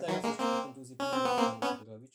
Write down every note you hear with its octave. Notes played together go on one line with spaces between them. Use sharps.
E3 F#3
G#3 A#3
A#3 C4
C#4
C4
B3
A#3 C4
B3 C#4